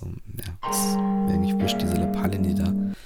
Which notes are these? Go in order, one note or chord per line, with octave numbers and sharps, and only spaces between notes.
G3 G#4 A#4 G5 A#5 C6
G2 A#3 G#4 D5 E5 F5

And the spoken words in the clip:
Und, ja, das ist mir eigentlich wurscht, diese Lappalien, die da